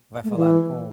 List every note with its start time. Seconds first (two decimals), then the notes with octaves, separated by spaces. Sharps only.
0.24 A3
0.30 G#3
0.36 E3